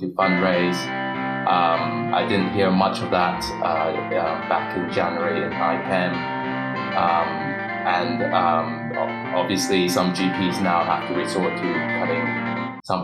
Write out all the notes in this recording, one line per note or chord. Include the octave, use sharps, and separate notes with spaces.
C3 F3 D4
E4
C3 G3 E4
C3 G3
C3 G3
C3 G3
E4
A#2 F3 F4
A#2 F3
A#4
A4
A#2 F3 G4
A#2 F3
A2 F3 G4
A4
A#4
A2 F3
A2 F3 A#4
F4
G4
A2 F3 F4
F4
A2 G3 G4
A4
A2 G3 A4
A2 G3
A2 G3
C3 G3 A#4
C3 G3
C3 G3 A#4
C3 G3
A2 G3 C5
D5
A2 G3 A#4
G4
A2 G3
G4
A2 G3 F4
A#2 G3
D4
A#2 G3 E4
A#2
G3
A#2 G3 F4
A4
C3 G3 G4
C3 G3
C3 G3
C3 G3 G4
A#4
A2 F3 G4
A4
A2 F3 A4
A#4
D5
A2 F3
A2 F3 F4
E4
A#2 G3 D4
D4
A#2 G3 C4
D4
D4
A#2 G3 A#3
C4
C4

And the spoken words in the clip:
to fundraise. Um, I didn't hear much of that uh, um, back in January in IPEM. Um, and um, obviously, some GPs now have to resort to cutting some